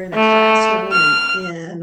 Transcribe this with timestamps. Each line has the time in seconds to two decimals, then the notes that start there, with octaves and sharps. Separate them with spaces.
0.14 A3
0.92 F6